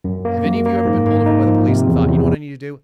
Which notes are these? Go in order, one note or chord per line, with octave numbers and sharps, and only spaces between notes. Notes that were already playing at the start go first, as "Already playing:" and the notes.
F#2
A#3
F#2
A#3
G#2
A#3
D#4
F3
C3
E2
E2